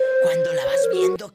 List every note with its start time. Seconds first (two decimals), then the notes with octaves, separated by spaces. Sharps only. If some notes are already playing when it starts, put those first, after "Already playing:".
Already playing: C5
0.63 C#5
0.73 C5
0.82 A#4
0.93 F#4